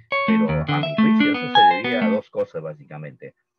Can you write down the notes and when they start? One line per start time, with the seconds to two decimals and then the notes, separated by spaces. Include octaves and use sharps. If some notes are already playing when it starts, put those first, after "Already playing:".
0.12 C#5
0.28 A3
0.49 D#2
0.69 D3
0.83 E5
0.98 A3
1.20 D4
1.34 B3
1.55 G#5
1.71 C5
1.84 B3
2.02 A3